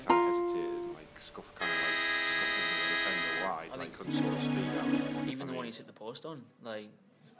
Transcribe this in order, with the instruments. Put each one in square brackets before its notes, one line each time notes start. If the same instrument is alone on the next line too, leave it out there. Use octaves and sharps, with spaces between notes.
[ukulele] F4 A#5
[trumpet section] C4 E4 G#4 D#5
[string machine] D3 B3 C#4 D#4 G#5